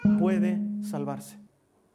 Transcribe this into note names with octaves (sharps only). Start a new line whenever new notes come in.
G#3